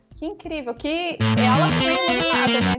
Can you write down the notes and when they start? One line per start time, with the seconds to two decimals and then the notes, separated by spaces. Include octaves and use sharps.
1.21 A2
1.37 A2
1.55 D#3
1.68 E2
1.80 C4
1.95 C5
2.08 B3
2.20 E4
2.33 B3
2.47 A#3
2.61 F#2